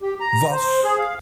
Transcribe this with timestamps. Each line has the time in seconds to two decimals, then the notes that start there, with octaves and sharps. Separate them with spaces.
0.02 G4
0.20 A#5
0.52 C5
0.84 G#4
0.98 F5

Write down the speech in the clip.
was